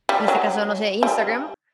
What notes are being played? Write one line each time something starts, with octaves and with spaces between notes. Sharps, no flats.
G3
F#3
G3